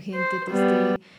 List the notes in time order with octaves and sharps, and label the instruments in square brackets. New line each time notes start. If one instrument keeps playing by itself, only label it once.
[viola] C5
G3 B3